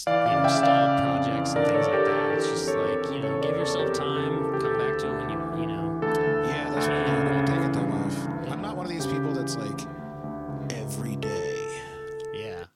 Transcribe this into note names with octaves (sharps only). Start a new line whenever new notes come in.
E3 D5 F5
D5 F5
C#3
E5 G5
C#3
D5 F5
C#3
F2
E3
D3 A#4 D5
A4 C#5
D3
G4 A#4
D3
A4
E3 G4 A#4
F2
A4 C#5
F2
C#3
A4 C#5
E2
A#4 D5
E2
A4 C#5
F2 G4 A#4
G4
C#3
A4
E3
A4
D2 G4
A4
D2 G4
D2
E3
E3
E3
D2 A4
D2
D3
D2
C#3
C#3
E3
G2
E3
D2
D2
D2
C#3 G4
E3
E3
D2
D2
D2
C#2
C#2
C#2
A4